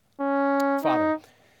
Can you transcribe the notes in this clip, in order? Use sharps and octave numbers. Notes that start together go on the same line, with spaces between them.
C#4
D#4